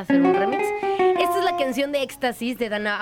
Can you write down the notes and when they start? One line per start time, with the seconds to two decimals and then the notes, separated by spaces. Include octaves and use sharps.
0.10 C#4
0.25 F#4
0.34 G4
0.52 G4
0.59 G#4
0.83 G4
0.99 F#4
1.16 F4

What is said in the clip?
hacer un remix. Esta es la canción de Éxtasis de Dana,